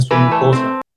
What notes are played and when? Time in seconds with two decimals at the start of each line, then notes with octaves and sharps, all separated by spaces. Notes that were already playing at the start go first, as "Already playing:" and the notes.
0.11 E3 B4
0.31 A3
0.53 C4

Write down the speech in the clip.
su mucosa.